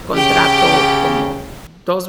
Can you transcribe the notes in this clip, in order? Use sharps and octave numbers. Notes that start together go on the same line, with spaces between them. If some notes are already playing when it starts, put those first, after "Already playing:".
C#3 G4 G5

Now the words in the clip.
contrato como dos